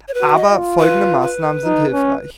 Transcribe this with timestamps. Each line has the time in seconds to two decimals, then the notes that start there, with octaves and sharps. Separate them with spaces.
0.08 C#5
0.14 B4
0.21 F#4
0.36 D#5
0.50 F4
0.79 B4
1.21 B4
1.65 D#4
1.94 C#4